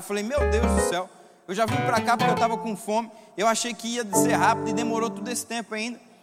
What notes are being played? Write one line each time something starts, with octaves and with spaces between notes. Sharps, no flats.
D2 G#4 D5
G3 A#3 C4
G#4 B4 C5 D#5
B2 D3
A3
D3 F3 B3
A4
G2 D3 A4 E5 A5